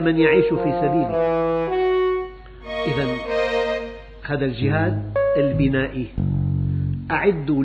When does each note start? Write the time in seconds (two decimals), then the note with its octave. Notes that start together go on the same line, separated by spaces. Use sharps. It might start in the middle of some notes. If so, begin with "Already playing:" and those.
0.16 A#4
0.52 F3
1.09 E3
1.68 F#4
2.66 A#3 D#5 C#6
3.26 A#3 C5 D#5
4.62 G#2
5.16 C#5
5.53 G#1
6.18 F#1